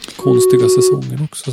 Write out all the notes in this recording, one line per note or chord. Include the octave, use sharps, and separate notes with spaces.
F#4